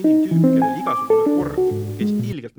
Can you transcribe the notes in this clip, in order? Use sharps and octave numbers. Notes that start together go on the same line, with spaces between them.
D#4
E3
C4
G#5
D6
A4
D4
C#2
F#4
G#2
G#3
A#2